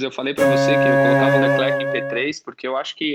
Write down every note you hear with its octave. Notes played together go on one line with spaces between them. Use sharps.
C#3 C#5